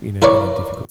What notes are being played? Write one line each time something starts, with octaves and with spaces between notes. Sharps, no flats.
E4 A#4 B4 C#5 D5